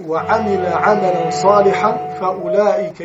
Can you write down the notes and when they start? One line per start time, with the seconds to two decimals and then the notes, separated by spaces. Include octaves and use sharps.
0.15 F#2 D3 E3
2.41 D#5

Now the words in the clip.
wa amila amalan salihan fa ulaika